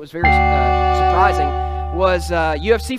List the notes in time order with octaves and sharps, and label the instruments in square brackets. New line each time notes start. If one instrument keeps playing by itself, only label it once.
[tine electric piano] D2 G5 C7 [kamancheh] F#4 D5